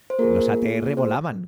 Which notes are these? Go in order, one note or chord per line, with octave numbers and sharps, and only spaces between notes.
C5
A#3 F4 G#4 A#4
C5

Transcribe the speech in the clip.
Los ATR volaban.